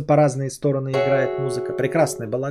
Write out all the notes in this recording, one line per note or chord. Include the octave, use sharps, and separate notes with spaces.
F#4 G#4 C#5 E5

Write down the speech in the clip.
по разные стороны и играет музыка. Прекрасная была